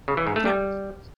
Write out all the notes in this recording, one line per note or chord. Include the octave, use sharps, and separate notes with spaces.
C#3
E3
G#2
A3
G3